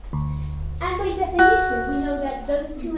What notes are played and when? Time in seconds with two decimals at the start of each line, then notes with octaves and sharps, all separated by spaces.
0.13 D2
1.39 F#4